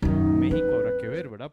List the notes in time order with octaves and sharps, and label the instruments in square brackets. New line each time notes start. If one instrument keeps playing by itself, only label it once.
[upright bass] F#2 D#3 [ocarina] D#4
[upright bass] C4 [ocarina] B4